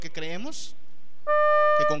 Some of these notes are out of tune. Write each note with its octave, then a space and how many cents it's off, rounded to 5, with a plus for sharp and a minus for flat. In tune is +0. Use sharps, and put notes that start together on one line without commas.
D5 +40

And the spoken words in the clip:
que creemos? Que con